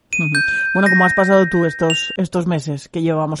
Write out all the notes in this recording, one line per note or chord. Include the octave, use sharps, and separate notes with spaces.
D#7
G6
A#6
F7